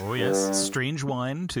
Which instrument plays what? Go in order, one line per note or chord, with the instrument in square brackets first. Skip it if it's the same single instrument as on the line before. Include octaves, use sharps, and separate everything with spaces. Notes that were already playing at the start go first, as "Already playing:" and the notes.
[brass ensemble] G2